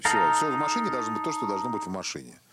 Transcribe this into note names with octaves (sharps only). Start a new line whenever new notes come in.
D#4 A4 F5 A#5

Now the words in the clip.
Все. Все в машине должно быть то, что должно быть в машине.